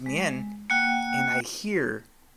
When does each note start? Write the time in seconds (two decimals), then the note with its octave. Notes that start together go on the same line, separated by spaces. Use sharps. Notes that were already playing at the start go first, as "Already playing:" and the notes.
0.06 G#3
0.70 A#3 F#5 G5 F#6 C#7